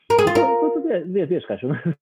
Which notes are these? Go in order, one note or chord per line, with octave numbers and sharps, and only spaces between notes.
A#4
G#4
F4
A#4